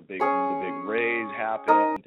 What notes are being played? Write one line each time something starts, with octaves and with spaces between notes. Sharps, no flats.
C#4 G#4 C#5
D#4 A#4 D#5